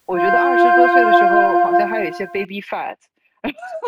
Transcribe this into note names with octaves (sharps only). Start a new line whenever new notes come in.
F4 F5 C6 G6